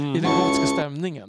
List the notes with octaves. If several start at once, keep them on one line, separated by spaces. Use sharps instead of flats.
C#2 C#4 E4 F#4 A5 C#6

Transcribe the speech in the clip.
i den gotiska stämningen.